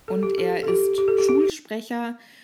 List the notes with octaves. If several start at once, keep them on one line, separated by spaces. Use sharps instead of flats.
A4
G4
A4
A4
G4
G4
A4
G4
G4